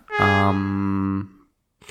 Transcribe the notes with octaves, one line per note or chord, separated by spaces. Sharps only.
G#4